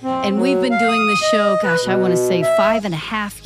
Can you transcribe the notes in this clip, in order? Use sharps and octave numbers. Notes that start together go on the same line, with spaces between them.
C4
F#3
F5
D#6
D#5
B4
B2
E5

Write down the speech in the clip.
And we've been doing this show, gosh, I want to say five and a half